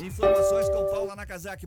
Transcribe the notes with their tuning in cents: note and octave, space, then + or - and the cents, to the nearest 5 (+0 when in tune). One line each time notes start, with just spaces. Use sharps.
G4 +0 D5 +0